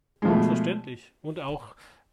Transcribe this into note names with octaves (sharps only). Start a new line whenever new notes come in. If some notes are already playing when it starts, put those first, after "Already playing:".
B2 F3 G#3 A3